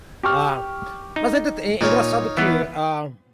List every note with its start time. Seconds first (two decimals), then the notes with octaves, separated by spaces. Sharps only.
0.23 G4 C#6 F6
1.16 D#4
1.81 A#2 D#4 F4 C#5
2.37 E3 B3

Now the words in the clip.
Ah, mas é, é, engraçado que ah,